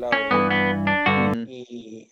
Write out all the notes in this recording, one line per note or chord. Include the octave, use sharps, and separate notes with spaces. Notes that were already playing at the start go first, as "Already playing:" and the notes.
C#4
G2 E3 B3
B3
D4
G2 D3 F#4